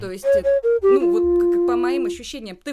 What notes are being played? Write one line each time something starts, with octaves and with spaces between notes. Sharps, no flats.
C#5
C#5
A#4
G4
F4